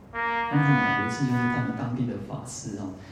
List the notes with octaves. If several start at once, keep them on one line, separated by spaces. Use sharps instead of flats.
A#3
B3
B3